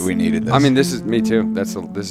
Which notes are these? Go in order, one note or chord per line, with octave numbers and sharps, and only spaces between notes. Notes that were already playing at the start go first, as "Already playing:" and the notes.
A3
C3
F3
A3
F#3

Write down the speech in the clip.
we needed this. I mean, this is me too. That's the, this